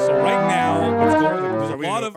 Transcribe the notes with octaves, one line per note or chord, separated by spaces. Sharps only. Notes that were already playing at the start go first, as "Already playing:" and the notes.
Already playing: C3 G3
B3
E3
G2
A#3
D#4
F#3
A2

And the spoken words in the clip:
So right now, what's going? Like, there's a Are we, lot gonna, of.